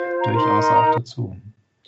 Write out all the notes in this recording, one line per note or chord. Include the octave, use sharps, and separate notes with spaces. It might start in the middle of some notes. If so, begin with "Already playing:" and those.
Already playing: F4 C5
A#5
D#4 A#4 C6
C6
A#5